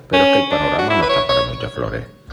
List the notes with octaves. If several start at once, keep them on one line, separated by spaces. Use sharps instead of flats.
C#4
D4
F#4
E4
B4
C#5
C#5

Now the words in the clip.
pero es que el panorama no está para muchas flores.